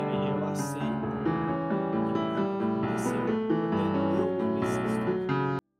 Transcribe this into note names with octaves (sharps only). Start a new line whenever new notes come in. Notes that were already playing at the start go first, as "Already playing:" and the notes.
Already playing: D3 G3 A3
G2
D4
C#3
D2
E1
E3
C#4
G3
A2
E4
G3
A2
B1
B3
A3
E3
G2
C#4
F#3
A2
B1
A3
F#3
C#3